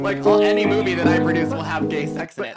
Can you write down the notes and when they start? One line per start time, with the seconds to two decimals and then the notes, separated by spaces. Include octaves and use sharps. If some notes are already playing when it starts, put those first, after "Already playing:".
Already playing: C#3
0.25 G#3 D#4 G#4 D#5
0.64 G#1
1.03 G#2 D#3 B3
1.41 G#2
1.80 D#3 G#3 B3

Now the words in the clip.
like all, any movie that I produce will have gay sex in it.